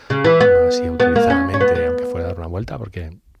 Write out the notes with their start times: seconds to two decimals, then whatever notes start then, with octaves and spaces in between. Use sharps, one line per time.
0.10 C#3
0.24 E3
0.40 B3
1.00 B3
1.16 A#3
1.30 C#4
1.54 C#4
1.60 B3
1.75 B3